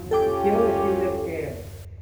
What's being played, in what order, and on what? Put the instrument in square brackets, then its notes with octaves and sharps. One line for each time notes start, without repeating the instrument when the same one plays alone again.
[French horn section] C#4 F4 G4 [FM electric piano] A4 G5 D6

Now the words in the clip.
quiero decirles que